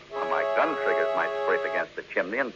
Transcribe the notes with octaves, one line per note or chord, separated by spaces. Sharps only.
G#4 C#5 E5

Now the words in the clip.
Well, my gun triggers might scrape against the chimney and